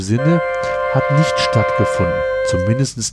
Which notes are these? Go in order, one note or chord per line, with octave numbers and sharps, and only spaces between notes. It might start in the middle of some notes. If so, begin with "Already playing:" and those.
C5 D5 F5 C6